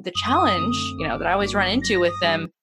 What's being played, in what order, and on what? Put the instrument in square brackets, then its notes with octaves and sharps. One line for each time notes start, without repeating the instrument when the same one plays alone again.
[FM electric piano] F#2 [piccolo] D#6
[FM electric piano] D3 A3 C4
[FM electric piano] G1 [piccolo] D6
[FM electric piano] G2 F#3 A#3 D4
[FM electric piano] G2 [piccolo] A#6
[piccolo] D#6
[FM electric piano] D#3 G3 D4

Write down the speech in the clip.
the challenge, you know, that I always run into with them